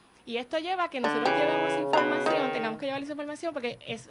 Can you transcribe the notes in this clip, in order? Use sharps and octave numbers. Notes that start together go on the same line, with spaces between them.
D3 D4
C#3 E3 G4
B2 A#5 B5
D#3 D#4 B4